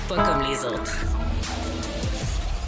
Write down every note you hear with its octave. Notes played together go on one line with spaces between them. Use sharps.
G#3 D#4 E4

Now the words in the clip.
pas comme les autres.